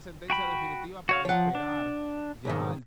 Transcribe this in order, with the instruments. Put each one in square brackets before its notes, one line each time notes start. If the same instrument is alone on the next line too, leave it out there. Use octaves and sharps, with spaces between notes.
[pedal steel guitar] F#4 G5 B5
F#4 C#5 F5
[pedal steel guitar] F3 [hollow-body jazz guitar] C#5 F#5
[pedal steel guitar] D4
[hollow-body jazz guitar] B1 G#2 D#3